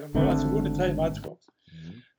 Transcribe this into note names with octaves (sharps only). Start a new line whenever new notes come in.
G#1 D3 A3 C4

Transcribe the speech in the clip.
De har alltså vunnit tre matcher. Mm.